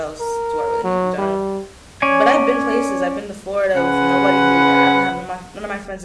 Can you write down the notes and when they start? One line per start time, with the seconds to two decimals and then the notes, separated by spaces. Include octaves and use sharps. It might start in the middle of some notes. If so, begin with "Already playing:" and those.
0.20 A#4
0.84 F#3
1.18 G3
2.02 C#4 C#5 D5 G#5
3.75 C#3 B4 C5 F#5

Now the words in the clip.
else do I really need in general? But I've been places. I've been to Florida with nobody here. I don't have none of my, none of my friends